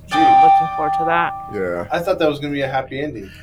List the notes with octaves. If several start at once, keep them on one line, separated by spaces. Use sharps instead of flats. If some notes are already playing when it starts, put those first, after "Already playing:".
D5 G5 D6 D#6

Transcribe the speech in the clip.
Jeez. Not looking forward to that. Yeah. I thought that was going to be a happy ending.